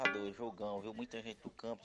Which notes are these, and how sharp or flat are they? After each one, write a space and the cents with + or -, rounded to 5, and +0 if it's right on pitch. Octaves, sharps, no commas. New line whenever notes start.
C#4 +45 G4 +25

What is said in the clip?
a 2 Jogão, viu? Muita gente do campo,